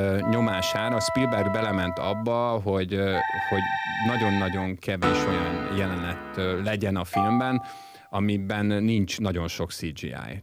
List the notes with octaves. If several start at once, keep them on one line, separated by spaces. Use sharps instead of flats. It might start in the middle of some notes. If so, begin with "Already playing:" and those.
E5 B5 E6
G5 A5 A#6
C#2 D3 B3 E6
F5 G5 D6